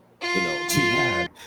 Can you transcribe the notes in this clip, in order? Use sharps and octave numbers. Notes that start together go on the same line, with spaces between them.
F4
F4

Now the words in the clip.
you know, to rehab rehab.